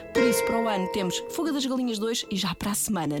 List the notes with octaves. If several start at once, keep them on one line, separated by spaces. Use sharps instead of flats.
A#4 C5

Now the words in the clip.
Por isso, para o ano temos Fuga das Galinhas 2 e já para a semana